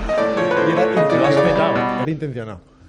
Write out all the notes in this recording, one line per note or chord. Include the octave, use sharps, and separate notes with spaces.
D#5
A2 D5
F3 C#5
B4
A2 C5
A3 C#5
C#3 D#5
D5
E3
C#5
C#3 D5
G3
B2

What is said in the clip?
y era intencionado. petado. Era intencionado.